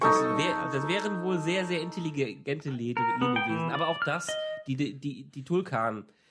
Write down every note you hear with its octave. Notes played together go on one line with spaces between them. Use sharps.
D#4 A4 C#6
A#4
B3
G5
E3
D5
F6
D#5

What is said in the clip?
das, wär, das wären wohl sehr, sehr intelligente Lebewesen. Aber auch das, die, die, die Tulkan,